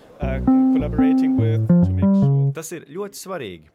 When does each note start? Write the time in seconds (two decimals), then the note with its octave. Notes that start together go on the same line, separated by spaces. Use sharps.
0.22 B1
0.47 C4
0.79 A#1
0.98 C4
1.38 A2
1.69 F3
1.82 F#2
2.02 G3
2.22 C#3